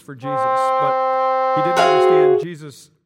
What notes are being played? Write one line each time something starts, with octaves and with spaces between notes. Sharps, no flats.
C4
F#4 G#4 F5